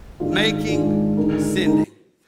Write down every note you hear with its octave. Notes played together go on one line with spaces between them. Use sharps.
G#2 D#3 G#3 D4 F4
G#2 D#3 G#3 D4 F4
D3 G#3 D#4 A#4
D3 G#3 D#4 A#4